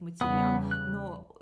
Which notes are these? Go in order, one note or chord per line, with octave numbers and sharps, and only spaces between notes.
E2 C#3 G3 B3 F#5 D#6
F#6